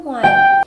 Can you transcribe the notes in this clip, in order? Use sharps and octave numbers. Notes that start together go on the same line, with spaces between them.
G5